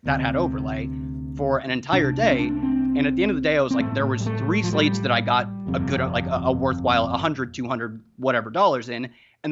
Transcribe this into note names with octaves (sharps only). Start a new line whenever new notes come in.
D2 C3
C2 C3 D4
A3
C4
D4
C4
C4
A1 A2 A3
G3
A3
F3
G3
G1 F2 C3